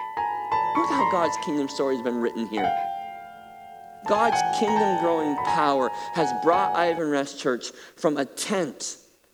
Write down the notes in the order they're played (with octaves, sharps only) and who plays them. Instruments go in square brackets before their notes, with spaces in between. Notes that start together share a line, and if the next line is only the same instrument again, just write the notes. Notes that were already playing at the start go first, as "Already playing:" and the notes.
Already playing: [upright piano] A5 B5
G#5 A#5
A5 B5
B5 C#6
B5
A#5 C6
A5 B5
F#5
F5 G5
A5
G#5
G5
F#5 G#5
A#5
G5 A5
B5
G#5 A#5
F#5 G#5
F#5 G#5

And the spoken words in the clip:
Look how God's kingdom story has been written here. God's kingdom growing power has brought Ivanrest Church from a tent